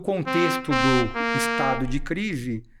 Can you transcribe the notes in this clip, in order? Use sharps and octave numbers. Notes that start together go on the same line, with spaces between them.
C4
C4
A#3